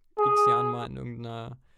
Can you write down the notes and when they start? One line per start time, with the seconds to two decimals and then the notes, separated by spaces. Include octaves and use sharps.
0.18 G#4